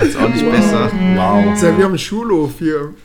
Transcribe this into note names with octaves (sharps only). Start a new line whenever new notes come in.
A#3
G#3
F#3
G#3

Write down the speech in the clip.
Ist auch nicht Wow. besser. Wow. Sag, wir haben einen Schulhof hier.